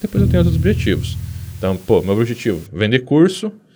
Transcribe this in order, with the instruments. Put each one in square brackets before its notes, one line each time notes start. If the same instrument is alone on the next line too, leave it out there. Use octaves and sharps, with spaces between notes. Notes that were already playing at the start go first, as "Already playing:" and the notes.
[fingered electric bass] G1 E2 B2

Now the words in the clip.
Depois eu tenho outros objetivos. Então, pô, meu objetivo, vender curso,